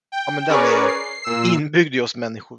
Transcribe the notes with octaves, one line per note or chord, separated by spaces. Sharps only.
G5
C#4 G#4 A#4 B4 C#5 D5
C7
A#2 E6 C7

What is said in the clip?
ja men den är inbyggd i oss människor.